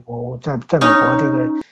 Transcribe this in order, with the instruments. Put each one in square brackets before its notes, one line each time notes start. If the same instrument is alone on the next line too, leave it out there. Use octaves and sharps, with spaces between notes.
[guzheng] C#4 D#4